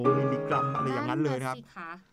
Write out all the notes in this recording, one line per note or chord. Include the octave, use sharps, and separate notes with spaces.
D#3 G#3 C#4 D6
D#6
D6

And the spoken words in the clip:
มิลลิกรัมอะไรอย่างนั้นเลยนะครับสิคะ